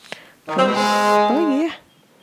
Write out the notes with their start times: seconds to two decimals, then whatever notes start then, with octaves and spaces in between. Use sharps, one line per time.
0.48 D#3
0.57 C4
0.66 B2
0.75 G#3